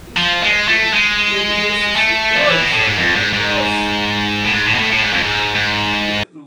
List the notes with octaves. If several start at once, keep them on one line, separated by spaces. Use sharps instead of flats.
F3
G#3
A3
G#3
A3
F3
E3
B2
A2
G#2
F2
G#2
G#2
A2
G#2
A2
B2
A2
A2
G#2
F2
G#2
G#2